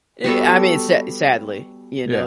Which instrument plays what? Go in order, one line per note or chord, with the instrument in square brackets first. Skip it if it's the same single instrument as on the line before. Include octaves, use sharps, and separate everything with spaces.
[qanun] G3 B3 F#4 A4